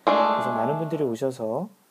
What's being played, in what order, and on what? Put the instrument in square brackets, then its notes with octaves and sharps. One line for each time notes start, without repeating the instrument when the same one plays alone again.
[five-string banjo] G#3 A3 D4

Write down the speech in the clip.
그래서 많은 분들이 오셔서